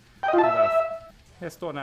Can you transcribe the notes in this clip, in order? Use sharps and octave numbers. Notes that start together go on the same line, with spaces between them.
G5
D#5
F4
A5
E5